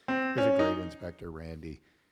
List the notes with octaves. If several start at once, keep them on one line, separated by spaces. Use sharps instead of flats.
C4
C#4
D#4